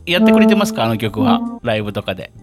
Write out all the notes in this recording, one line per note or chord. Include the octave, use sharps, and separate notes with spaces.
A3
C4
A#3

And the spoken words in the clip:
やってくれてますか？あの曲は。ライブとかで。